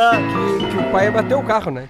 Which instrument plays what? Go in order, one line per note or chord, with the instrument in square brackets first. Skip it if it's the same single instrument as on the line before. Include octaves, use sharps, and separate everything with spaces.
[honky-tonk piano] A2 C#3 [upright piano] E3 A#6 E7
[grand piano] A#4 A5 D6
[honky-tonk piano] B1 F#3 F#7 [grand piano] G#2
[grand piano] G3 A#3 C4 [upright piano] E5
[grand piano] A1 B2 A#6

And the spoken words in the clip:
Que, que o pai ia bater o carro, né?